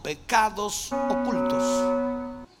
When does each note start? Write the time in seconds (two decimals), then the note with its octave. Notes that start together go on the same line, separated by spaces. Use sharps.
0.91 B3 C#4
1.35 F#3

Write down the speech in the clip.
pecados ocultos.